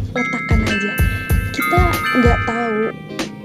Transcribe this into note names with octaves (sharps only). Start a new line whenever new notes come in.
E6 G#6 C7 C#7
G6 A6 E7 F#7
D#6 F6 C7 C#7
E6 G6 A6 D7 F#7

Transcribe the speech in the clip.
letakkan aja. Kita nggak tahu